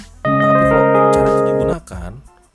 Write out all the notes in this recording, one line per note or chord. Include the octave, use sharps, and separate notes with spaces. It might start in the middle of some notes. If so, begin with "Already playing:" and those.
C#3 G#3 C#4 D#5
D#5
C5
A#4
G#4